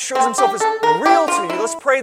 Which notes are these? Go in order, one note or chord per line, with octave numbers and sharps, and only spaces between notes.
C4
G4
A4
A#4
G4
F4
E4